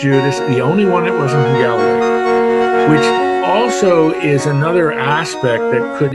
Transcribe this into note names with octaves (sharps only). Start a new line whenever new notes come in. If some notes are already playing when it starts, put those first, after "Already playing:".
Already playing: C#4
F#4 A#5
A#3
F#4
A#3
F#4
A#3 D#5
F#5
G#5
F#4 A#5
A#3 C#6
F#4 D#6
A#3 C#6
F#4
F#5
A#3
G#5
F#4 A#5
C#4
F#4
C#4 C#6
D#6
F#4
C#6
C#4
G#5
D#4 C#6
A#3
A#3
F#4 D#6
D#4
A#3
C#4